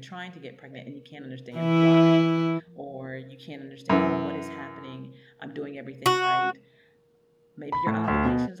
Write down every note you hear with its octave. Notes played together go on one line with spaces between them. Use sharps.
E3 E4
F#2 E3
F#4
B5
A2
D2
B2